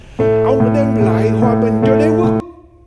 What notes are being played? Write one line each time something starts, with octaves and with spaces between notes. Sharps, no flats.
A2 A3
A2
A2
A2
A2 A3
A2